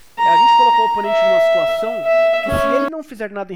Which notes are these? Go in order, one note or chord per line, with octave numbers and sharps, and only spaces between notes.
A#5
E5
E5
C#4